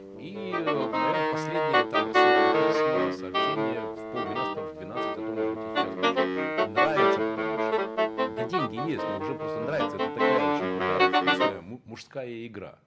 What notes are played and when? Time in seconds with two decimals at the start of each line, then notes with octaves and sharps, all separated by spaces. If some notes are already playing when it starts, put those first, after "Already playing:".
Already playing: G2
0.12 A2
0.33 A2
0.53 A2 D#4 G4
0.66 D4 F#4
0.73 A2
0.79 C4 D#4
0.93 D#3 C4 D#4
1.13 D#3
1.33 D#3
1.54 D#3
1.74 A2 D4 F#4
1.94 A2 D#4 G4
2.13 A2 D4 F#4
2.34 A2
2.54 D#3
2.74 D#3
2.94 F#2
3.15 F#2
3.34 A2 D#4 G4
3.55 A2
3.75 A2
3.95 A2
4.15 D#3 G4
4.25 F#4
4.35 G2 D#4 G4
4.55 D#3
4.75 D#3
4.95 A2 D#4 G4
5.15 A2
5.36 A2
5.56 A2
5.76 F#2 D4 F#4
5.96 F#2
6.03 A#3 D4
6.16 F#2 A3 C4
6.37 D#3
6.56 A2 F#3 A3
6.77 A2 D4 F#4
6.97 A2 G3
7.17 A2
7.37 A2
7.57 A2
7.72 A3
7.77 A2 G3
7.98 A2 F#3 A3
8.17 A2 A3 C4
8.37 A2 F#3 A3
8.53 F#4
8.57 A2 D#4 G4
8.78 A2 D4 F#4
8.98 D#3 C4 D#4
9.19 D#3
9.39 D#3
9.59 G2
9.79 D3 A#3 D4
9.99 D3 A3 C4
10.19 D3 A3 C4
10.39 D3
10.59 F#2
10.80 F#2
10.99 F#2 D4 F#4
11.13 D4 F#4
11.20 F#2
11.27 D4 F#4
11.39 G2 C4 D#4